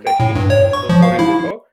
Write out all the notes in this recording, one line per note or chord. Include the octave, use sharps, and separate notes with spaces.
G5
A2
G2
C#5
C#6
F3
F5
E4